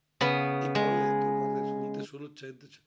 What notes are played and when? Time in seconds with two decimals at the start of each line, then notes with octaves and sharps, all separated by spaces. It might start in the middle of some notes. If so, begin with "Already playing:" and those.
0.21 C#3 B3
0.75 G#3